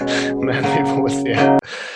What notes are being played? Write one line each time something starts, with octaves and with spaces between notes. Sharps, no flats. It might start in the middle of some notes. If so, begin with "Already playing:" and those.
Already playing: B2 G#3 B3 C#4
C#3 F#3 A#3
C#3 F#3 A#3 D#4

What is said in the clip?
men vi får väl se.